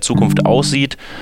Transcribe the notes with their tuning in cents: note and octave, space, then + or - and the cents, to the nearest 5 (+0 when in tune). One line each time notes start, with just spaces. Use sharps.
D3 +15 G3 +0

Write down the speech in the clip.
Zukunft aussieht.